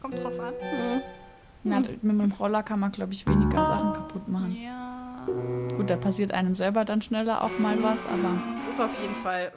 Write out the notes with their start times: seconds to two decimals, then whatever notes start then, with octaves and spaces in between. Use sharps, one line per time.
0.12 F3 B3
0.61 F#3 G5 A5
3.27 D2
3.57 D#4
5.28 B2 F#4
7.44 F3 F#4
7.78 F#3 A4
8.08 A2 F4
8.36 A#3
8.58 G3 C#4
8.94 A#3 C5